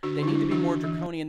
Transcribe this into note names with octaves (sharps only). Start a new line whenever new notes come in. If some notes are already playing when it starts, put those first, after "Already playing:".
D3 D4 F#4
D3 D4
E4
D4
E3 D4 F#4
D4
E3